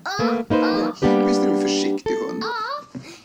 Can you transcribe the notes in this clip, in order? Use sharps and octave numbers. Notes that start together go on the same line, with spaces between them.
A3 A#3 B4
A#3 D#4 B4 C5
G3 A#3 B3 D4 G4 B4
A4